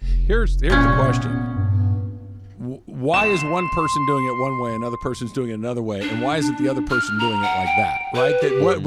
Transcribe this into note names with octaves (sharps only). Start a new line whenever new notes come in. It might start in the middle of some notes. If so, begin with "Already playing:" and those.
F1
A#2 C#4
C3
B3
G2
C6 E7
D4
F6
A#5
F#5
G5
B4
G4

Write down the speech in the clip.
here's here's the question: Why is one person doing it one way, another person's doing it another way, and why isn't the other person doing it like that? Right? That what mm-hmm.